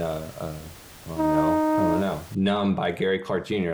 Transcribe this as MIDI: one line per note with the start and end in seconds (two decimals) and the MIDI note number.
1.18 1.99 63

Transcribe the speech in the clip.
Uh, uh, oh no, I don't know. Numb by Gary Clark Jr.